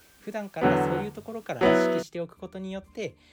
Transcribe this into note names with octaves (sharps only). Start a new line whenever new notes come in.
E2 D3 F#3 B3
F#3 B3 E4